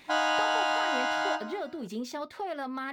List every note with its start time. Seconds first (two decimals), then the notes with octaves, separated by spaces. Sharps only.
0.09 D#4 F5 F#5 G#5 B5 C6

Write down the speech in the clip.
东部跨年退热度已经消退了吗？